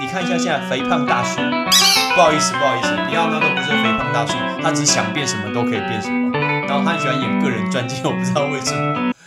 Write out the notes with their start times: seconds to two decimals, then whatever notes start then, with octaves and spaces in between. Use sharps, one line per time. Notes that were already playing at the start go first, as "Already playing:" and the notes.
Already playing: G4
0.21 B3
0.49 F#3
0.80 B3
1.08 F#3 F#4
1.23 E4
1.38 B3 D4
1.52 E4
1.66 F#3 F#4
1.82 G4
1.96 C4 A4
2.10 B4
2.25 F#3 E5
2.54 C4 C5
2.83 F#3 D4
2.97 E4
3.12 A3 C4
3.41 F#3 B4
3.57 F#5
3.71 A3 C4 F#5
3.85 E5
4.00 D3 B4
4.29 F#3 C4 E4
4.59 D3 D4
4.88 F#3 C4 E4
5.17 F#3 F#4
5.47 B3
5.75 F#3 G4
6.05 B3
6.34 D3 A4
6.42 B4
6.49 A4
6.63 G3 B3 D5
6.92 D3 E5
7.22 G3 B3
7.51 F#3
7.79 C4
8.09 F#3
8.39 C4
8.67 D3 E5
8.96 F#3 B3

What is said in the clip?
你看一下现在肥胖大叔，不好意思，不好意思，里奥纳多不是肥胖大叔，他只是想变什么都可以变什么，然后他很喜欢演个人传记，我不知道为什么。